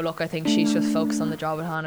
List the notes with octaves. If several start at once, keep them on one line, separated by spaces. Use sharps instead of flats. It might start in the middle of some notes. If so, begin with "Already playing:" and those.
A3 D4